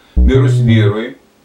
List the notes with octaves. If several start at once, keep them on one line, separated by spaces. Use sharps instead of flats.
B1
B2
A2